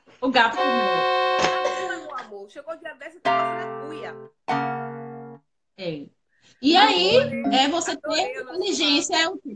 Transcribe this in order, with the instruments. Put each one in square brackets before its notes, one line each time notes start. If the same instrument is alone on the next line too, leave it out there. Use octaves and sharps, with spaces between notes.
[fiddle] F#4 C5
[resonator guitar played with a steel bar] C3 A3 G4 F5 A#5
C#3 A#3 F#5 A5
[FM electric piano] A#3 C4 D4 G4
C#4 D4 C5 C#5
F#3 C5
A2 D3 A#3
A#3
G#3 C4 C#4 F5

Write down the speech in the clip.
O gato comeu. Tá meu amor. Chegou o dia 10, você tá passando a cuia. É. E aí, é você ter inteligência, é o quê?